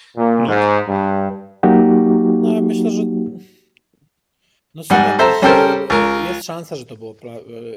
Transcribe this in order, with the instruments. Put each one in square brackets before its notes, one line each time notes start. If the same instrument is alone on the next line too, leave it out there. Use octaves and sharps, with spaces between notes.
[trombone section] A#2
G#2
G2
[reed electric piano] F#3 A#3 D#4 F#4 G4
[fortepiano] G#2 G3 F#5 G#5
A4 C5 E5 A#5
G3 C#4 G4 A4 A#4 C5
C#2 A#4